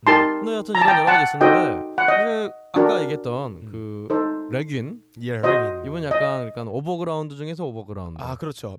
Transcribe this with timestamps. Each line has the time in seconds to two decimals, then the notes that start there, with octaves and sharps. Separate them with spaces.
0.07 D#4 G4 A#4 A5 C6
0.75 A#5
0.81 A5
0.88 G5 A#5
1.07 F#5 A5
1.41 D#4 F#4 A4 C5 D#5 G5
1.98 F#5
2.08 D#5
2.76 D4 F#4 A#4
4.10 D#4 A4 C5
5.43 F#4 C5 D#5
6.11 D#5